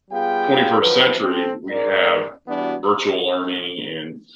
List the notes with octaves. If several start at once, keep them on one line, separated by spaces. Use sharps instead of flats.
G3 B3 F4 G#4 F5 G5
D#3 F3 F#3 B4
C4 A4
G#2 A#4 D5
E3 G3 B3 D4 F#4